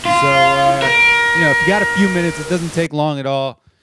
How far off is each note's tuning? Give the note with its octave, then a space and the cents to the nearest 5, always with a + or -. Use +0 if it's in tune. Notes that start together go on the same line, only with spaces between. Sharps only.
F4 -15
A#4 +25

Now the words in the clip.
So uh, you know, if you got a few minutes, it doesn't take long at all.